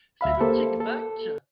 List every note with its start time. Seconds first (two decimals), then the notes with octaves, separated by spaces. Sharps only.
0.21 D2 E5 F5 B5
0.40 A#3 G4 A4 C5
0.80 A4